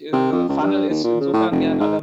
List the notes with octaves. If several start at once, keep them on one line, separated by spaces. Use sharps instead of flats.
C3
F2
C#2
G2
D#2
A#2
C#3
A2
F1
G#2